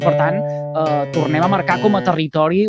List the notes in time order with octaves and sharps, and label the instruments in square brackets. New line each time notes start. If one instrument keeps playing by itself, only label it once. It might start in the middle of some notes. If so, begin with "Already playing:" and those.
[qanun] D3
C#3
C3
C#3
B2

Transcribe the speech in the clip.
per tant, eh, tornem a marcar com a territori